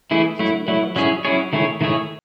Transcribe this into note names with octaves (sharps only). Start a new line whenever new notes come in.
E3 A3 E4 G#4
F#3 A3 E4
F#3 A3 E4
F#3 C#4 E4 G#4 C#5
F#3 C#4 E4 G#4 C#5
D#3 A3 E4 G#4 C#5
D#3 A3 E4 G#4 C#5